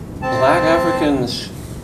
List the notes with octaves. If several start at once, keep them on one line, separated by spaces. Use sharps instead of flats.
C4 A5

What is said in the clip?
black Africans